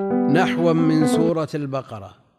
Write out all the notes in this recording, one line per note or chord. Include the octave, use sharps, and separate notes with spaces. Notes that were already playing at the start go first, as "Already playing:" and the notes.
Already playing: G3
B3
C4
B3
A3